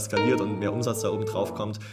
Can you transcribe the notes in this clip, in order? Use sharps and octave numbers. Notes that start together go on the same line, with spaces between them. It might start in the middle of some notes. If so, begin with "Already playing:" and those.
A#3 D#4 A4 A#4
D#3
A4
F#2 A#2 E3